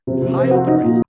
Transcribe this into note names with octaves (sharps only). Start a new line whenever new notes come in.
C3
C3
C4
F#4
D#4
A#2